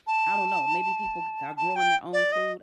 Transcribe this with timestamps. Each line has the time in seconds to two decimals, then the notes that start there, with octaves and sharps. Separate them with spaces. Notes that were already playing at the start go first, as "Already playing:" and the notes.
0.07 A5
1.57 A5
1.76 G5
2.13 D5
2.32 D#5